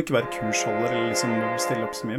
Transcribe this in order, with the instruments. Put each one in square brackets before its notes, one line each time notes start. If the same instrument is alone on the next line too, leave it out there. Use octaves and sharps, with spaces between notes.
[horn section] G2 F3 G#3 D4 F4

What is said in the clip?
ikke være kursholder eller liksom stille opp så mye,